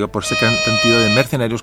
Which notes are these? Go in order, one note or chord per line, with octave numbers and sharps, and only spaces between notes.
D#5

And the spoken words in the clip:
por esa cantidad de mercenarios